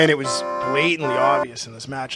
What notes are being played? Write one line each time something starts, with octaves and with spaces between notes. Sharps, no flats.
G3 C4 F4 E5
F5
G3 D4 F4
F5